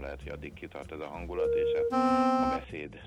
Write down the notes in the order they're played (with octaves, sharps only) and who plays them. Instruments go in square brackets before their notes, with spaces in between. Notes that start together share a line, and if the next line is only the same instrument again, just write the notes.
[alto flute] A#4
[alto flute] B3 [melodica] C4